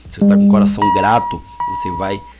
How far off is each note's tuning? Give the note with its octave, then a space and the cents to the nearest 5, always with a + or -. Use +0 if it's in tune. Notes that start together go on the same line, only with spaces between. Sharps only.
G3 +45
A#5 +45
B5 -40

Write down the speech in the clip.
Se está com o coração grato, você vai